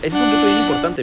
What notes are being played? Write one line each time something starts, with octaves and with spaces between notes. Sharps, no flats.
D4 F#5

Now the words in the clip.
ese es un punto bien importante.